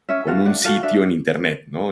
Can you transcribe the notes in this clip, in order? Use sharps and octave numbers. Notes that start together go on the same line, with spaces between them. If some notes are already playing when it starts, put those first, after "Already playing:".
C#4 E5
F#4 A4 F5
D4 F#5
F#4 A4 F5
D4 E5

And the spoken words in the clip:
con un sitio en internet, ¿no?